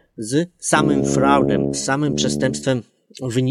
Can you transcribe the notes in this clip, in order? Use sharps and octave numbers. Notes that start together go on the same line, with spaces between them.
C#2
D2